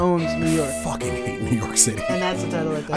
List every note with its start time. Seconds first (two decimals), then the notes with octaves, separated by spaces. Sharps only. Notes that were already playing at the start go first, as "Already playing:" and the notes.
0.16 D#2 E5
1.01 B2 G4
1.40 A2
1.95 D#5 E5
2.32 F#2 A2 D4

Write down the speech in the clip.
owns New I York, fucking hate New York City. and that's the title right there.